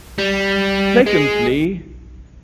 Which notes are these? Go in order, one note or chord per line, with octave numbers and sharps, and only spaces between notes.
G3
G#3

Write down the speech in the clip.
Secondly,